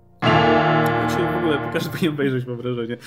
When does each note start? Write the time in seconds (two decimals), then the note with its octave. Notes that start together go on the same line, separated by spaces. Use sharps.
0.22 D#2 A#2 A4 E5 F7